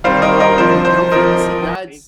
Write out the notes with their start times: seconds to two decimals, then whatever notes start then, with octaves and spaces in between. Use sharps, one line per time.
0.04 C3 D#3 G3 C5 F5
0.22 A#4 D#5
0.40 A#4 D#5
0.58 C3 F3 C5
0.85 C5
1.12 C3 F3 A#4 D#5